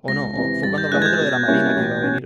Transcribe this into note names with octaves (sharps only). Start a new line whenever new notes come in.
C#2 A#6
C3 E3
G2 A6
G6
E3 G#3 F#6
G#6
G6
B2
G3 A#3 C#4 E4
A1
C#4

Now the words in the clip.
O no, o fue cuando hablamos de lo de la marina que va a venir,